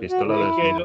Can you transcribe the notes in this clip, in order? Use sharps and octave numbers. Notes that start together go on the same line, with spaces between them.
F#4
E4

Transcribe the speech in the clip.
Pistola es que desnuda.